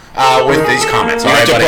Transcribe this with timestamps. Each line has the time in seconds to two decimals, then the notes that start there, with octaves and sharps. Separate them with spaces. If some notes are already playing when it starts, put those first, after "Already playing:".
0.23 A4
0.49 D#3
0.64 G#4
0.81 A4
1.02 A#3
1.27 D5